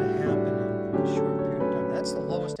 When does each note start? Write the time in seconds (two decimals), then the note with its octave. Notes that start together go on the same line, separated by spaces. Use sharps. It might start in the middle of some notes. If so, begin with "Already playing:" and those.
Already playing: A2 G3 D4 F#4 G4
0.26 A2 G3 D4
0.93 D3 F#3 A3 C#4 G4
1.16 A4
1.39 C#5
1.60 D3 F#3 A3 C#4 B4
2.28 D3 A3 D4